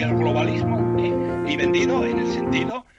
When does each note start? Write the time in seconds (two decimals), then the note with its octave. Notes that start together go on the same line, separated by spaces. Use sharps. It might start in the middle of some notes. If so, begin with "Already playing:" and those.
Already playing: A#2
0.11 F3
0.28 D#4
0.45 F3
0.61 A#2
0.78 F3
0.95 F3
1.12 C4
1.29 F4
1.45 F4
1.62 F3
1.79 C4
1.96 A#3
2.13 F3
2.29 G4
2.46 C3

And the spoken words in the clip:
el globalismo, y vendido en el sentido